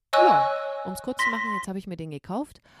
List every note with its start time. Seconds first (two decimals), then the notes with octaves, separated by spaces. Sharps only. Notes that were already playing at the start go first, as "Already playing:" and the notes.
0.13 C#5 D#5 G#5 C#6 E6 F#6
1.19 C6 A#6 B6